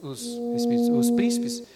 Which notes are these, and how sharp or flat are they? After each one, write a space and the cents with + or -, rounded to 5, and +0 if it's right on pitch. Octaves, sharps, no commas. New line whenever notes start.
A#3 +35